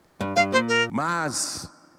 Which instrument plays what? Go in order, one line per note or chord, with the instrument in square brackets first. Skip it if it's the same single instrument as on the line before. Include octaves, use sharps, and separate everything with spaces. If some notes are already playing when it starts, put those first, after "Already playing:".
[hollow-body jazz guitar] G2
[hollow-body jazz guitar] G2 [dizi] F5
[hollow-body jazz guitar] A#2 [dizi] C5
[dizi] A#4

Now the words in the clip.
Mas,